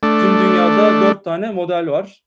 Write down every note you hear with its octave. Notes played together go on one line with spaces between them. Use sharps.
A3 D4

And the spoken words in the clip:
Tüm dünyada dört tane model var.